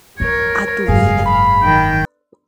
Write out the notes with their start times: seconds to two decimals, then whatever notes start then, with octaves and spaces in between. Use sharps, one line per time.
0.20 E3 F3 A#4 C#5
0.88 F#1 G#2 G#4 F5
1.26 B5
1.63 D#3 G5